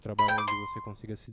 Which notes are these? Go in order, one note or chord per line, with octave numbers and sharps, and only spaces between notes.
B5
G5
D6
C6